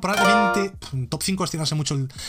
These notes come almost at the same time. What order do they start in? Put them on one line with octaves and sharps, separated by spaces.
G5 F4 A#4 D5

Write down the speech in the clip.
Probablemente top 5 estirarse mucho el,